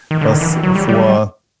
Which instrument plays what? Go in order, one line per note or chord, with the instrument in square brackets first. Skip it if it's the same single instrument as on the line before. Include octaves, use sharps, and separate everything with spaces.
[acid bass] D#3
D3
D#3
E3
F#3
G3
G3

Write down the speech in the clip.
was vor